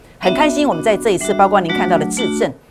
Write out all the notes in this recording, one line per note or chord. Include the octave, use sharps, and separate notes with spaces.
B3 D4 F#4 E5
B3 D4 F#4
G3 D4 F#4 E5
F#3 A3 D4 F#4
A3 D4 F#4